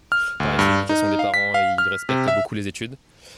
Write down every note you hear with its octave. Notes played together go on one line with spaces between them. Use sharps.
F6
D2
G2
D#4
F5
B6
F5
F6
C3
E5